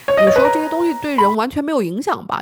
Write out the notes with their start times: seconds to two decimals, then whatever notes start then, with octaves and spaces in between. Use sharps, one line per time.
0.08 C#5
0.17 D#5
0.27 C#5
0.36 B4
0.44 A#5
1.18 B5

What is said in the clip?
你说这些东西对人完全没有影响吧？